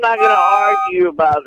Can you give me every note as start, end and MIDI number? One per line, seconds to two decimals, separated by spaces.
0.19 0.87 79
0.19 0.87 87